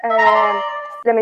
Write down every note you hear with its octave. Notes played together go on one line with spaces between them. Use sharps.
E5
A#5
C6
D5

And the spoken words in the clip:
آه، لما